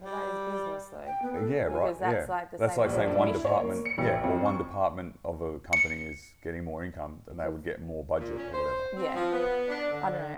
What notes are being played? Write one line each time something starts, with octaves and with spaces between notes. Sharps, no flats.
G3
G5
B3
A4
G#5
A#1
D4
E4
C#5
A#3
C#7
A1
F2
C#6
C#7
A#2
C#4
C5
C4
F3
B3
D4
D3